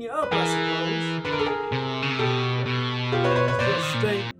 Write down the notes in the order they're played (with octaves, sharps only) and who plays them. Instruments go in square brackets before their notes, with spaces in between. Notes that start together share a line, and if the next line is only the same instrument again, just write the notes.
[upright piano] B4
[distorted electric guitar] E3 [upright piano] G#4 A#4
[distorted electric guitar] D3 [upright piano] B4
[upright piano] A#4
A4
G#4 A#4
[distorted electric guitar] C3
C#3
C3
[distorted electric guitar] B2 [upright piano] G4 A4
[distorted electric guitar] B2
[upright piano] F4 G4
B4 C#5
C5
B4 C#5
B4 C#5
[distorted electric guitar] A#2 [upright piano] C5 D5
[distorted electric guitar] E3
D#3
A#2
A#2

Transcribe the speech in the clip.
you up, I suppose. Yep. You still stink.